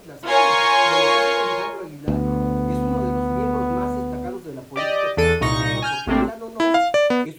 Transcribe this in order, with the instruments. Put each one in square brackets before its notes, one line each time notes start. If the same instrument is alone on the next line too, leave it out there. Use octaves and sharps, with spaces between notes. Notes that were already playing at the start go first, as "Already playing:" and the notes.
[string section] F4 A#4 C#5 G#5 C6 C#6
[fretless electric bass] D2 [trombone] B3
[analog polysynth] G4 D5 D#5
E2 D4 A4 D#7
C2 A#2 D#4 C#6 A#6
G#5 F6 G6
A1 A2 C3 A#3 C4 D4
[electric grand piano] E4
F5
D5
B3